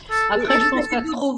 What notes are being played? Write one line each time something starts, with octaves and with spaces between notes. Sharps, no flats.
A4
A4
A4